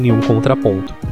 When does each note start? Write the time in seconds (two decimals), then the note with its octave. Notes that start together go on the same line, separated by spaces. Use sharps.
0.09 C#4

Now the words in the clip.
nenhum contraponto.